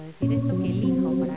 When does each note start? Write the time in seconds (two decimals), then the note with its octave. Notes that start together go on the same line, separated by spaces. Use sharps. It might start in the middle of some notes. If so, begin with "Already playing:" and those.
0.22 A#2 C#4
0.37 A#2
0.52 F#3
0.68 A#2
0.83 F#3 C4
0.98 F#3
1.13 F#3